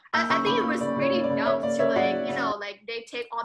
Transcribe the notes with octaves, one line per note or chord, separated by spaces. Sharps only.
A#3 E6 G6
C#3 C#6 E6
C#3 B5 D6
A#3
C#3 D5
C#3
C#5
A#3
D5
C#3
C#3 C#5 E5
A#3 D5
C#3 C#5 E5
F#3 D5 F#5
F#3
C#3